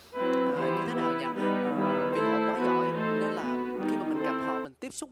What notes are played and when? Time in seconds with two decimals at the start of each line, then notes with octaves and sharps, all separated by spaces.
0.15 F#3 C4 E4 B4
0.55 E3 B3 E4 G4 C5
0.95 B3 E4 B4
1.35 G3 B3 D#4 G4 B4
1.75 D#3 G3 B3 E4 B4
2.15 A3 E4 A4 C5
2.55 E3 B3 F#4 B4
2.95 A3 D#4 A4 C5
3.36 B3 F#4 B4
3.76 D#3 G3 B3 D#4
4.16 C4 E4 A4 C5